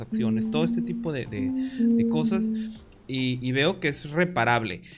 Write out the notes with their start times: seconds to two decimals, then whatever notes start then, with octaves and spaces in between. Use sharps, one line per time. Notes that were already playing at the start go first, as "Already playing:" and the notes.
0.12 A3
0.53 A#3
1.37 C4
1.79 A#3
2.21 A3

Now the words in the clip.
acciones, todo este tipo de, cosas. Y, y veo que es reparable.